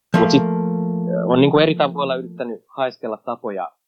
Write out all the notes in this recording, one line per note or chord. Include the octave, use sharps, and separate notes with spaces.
F3 A3 A#3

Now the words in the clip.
Mutta sitten on niin kuin eri tavoilla yrittänyt haiskella tapoja